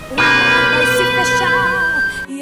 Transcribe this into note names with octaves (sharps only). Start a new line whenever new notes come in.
B1 C3 A#3 B4 G6